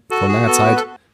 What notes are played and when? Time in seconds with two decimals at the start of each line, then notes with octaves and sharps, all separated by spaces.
0.11 F#4 A4
0.29 G#4
0.46 B3 A4
0.64 B4
0.76 A4